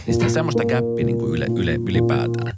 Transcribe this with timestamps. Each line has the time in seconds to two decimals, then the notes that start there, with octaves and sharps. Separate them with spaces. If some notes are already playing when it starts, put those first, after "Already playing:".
0.08 A#2
0.55 A#3
1.01 A#2
1.47 A#2
1.94 A#2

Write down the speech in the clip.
Niin sitten semmoista gappi niin kuin yle, yle, ylipäätään.